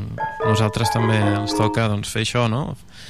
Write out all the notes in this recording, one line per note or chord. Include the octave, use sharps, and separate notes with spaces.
D5 A5
A4 D#5 B5
D5 G#5 A5
F4 F#4 G#4 D5
D#4 C5 F5 C#6
D#4 G#4 A#5